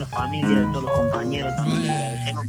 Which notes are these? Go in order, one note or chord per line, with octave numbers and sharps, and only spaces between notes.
G#5
G#2
B5
C#5
A#2
F5
A2
G5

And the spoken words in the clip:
las familias, a todos los compañeros también le agradecemos,